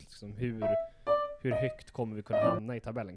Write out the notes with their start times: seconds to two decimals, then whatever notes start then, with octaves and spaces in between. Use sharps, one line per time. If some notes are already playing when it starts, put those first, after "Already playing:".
0.62 E5
1.07 D5
1.51 D#5
2.33 D#5
2.41 A2 F3 D5